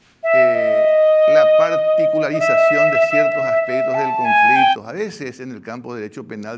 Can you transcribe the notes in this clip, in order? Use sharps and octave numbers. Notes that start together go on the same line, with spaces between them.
E5
D#5
D#5
E5
E5
E5
A5
G#5
G5